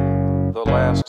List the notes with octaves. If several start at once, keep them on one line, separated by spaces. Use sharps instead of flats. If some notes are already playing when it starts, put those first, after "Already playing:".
Already playing: F#1 F#2 C#3
F#1 F#2 C#3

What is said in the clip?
the last